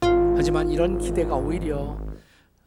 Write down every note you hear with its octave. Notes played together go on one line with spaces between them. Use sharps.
G#1 F4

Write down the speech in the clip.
하지만 이런 기대가 오히려 어,